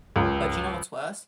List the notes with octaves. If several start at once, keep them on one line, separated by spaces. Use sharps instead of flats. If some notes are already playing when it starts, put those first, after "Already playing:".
C#2